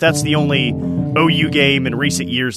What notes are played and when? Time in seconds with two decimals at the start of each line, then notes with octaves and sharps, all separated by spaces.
0.07 D3
0.22 D3
0.36 F2
0.52 D3
0.68 F1
0.82 F2
0.97 D3
1.12 D3
1.27 F2
1.42 D3
1.56 F2
1.71 F2
1.86 D3
2.02 F2
2.17 F2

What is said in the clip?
that's the only OU game in recent years